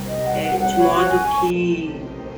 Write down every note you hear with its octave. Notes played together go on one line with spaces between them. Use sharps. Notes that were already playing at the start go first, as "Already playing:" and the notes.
D#5
F#5
F#5
F#5
C#5
F#4
G#5
C#6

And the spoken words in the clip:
é, de modo que